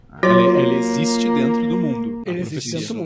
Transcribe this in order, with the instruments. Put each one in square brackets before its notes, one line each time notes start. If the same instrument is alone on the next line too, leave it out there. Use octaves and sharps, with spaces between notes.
[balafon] F#3 [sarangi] A#3 [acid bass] F4 [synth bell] F#4 C#5